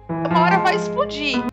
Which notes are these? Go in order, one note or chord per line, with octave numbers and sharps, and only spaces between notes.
E3
F3
G#3
B3